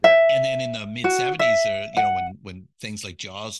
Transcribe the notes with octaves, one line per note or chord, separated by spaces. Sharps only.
E5
F#4
E5
F#5